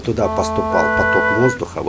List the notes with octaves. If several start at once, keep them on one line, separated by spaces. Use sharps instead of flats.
A3
B4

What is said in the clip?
туда поступал поток воздуха в